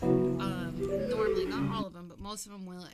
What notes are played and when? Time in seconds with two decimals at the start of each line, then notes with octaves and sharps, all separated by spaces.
0.02 C#2 C#3 F#3 B3 E4 F#4
0.79 G4
0.90 D5
0.98 C#5
1.07 B4
1.17 A4
1.26 G4
1.36 F#4
1.45 D4
1.54 D2 C#3 G3 C#4